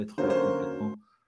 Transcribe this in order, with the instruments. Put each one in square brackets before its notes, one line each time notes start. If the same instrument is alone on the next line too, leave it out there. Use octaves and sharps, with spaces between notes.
[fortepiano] D3 F#3 A#3 C#4 F#4 [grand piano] C5
[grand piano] C5